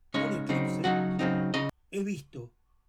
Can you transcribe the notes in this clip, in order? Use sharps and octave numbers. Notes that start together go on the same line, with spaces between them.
C#3 G#3 C#4 D#4 C#5
C#3 F#3 C4 D#4
C#3 F#3 C4 D#4 F#4 F#5
C#3 F#3 C4 D#4
C#3 D#4 D#5